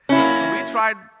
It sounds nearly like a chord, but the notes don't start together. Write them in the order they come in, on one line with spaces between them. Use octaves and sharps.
C#4 E4 F#3 A#3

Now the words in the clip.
So we tried